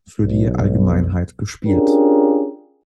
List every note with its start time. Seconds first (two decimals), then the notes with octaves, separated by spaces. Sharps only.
0.22 B1
1.66 C#4 D4 F4 G4 G#4 A#4